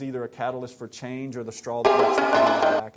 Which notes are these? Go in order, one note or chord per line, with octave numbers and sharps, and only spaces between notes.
G4 G#4 F5
C4 E4
C#4
D4 F4 E5
E4
D#3